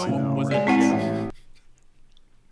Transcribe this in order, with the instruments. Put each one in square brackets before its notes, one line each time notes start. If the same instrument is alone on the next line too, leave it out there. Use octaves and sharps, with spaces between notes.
[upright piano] A2 C#3
[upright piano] G#3 [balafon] D5 G#5
[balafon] C4 E4 F#5
[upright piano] A1